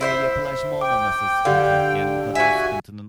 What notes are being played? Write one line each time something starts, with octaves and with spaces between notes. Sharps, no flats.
E4 C5 E5
G5 D6
D3 G4 F5
F#4 E5 G#5